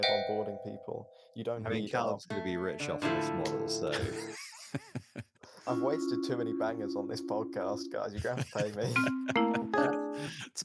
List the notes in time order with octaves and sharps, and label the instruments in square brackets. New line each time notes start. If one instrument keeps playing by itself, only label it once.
[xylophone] B4 C5 D#5 E5 F#5 G5
[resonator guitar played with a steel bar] A3
D3
A2 D3 F3 E4 A4
[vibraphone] C#4 E4 F4
[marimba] C4 F6
[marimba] A3 E4 [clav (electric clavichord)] A#3
[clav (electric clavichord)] D4 G#4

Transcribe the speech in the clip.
of onboarding people. You don't I mean, need. um, Callum's going to be rich off of this model, so I've wasted too many bangers on this podcast, guys. You're going to to pay me. it's